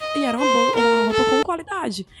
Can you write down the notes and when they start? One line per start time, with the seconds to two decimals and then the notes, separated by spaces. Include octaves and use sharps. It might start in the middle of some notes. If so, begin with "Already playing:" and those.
Already playing: D#5
0.38 C5
0.75 A#4
1.12 A4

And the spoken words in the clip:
E era uma, bo- uma roupa com qualidade.